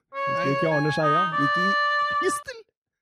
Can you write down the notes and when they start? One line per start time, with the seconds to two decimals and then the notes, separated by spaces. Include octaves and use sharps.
0.14 C#5
0.71 G#5
1.02 D#4
1.33 D5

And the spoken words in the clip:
Husker ikke Arne Skeia? Gikk i pistel!